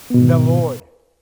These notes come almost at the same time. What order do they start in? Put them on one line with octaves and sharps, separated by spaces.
B3 B2 G#2 D#3